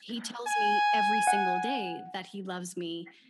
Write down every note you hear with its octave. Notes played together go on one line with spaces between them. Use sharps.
G#5
F#5